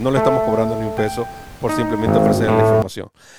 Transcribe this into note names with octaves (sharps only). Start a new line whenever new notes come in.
A3
G5
D#4
G#1
A2